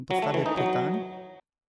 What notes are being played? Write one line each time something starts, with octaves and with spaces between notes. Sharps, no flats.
F#3
A3
E3
D#4
F#3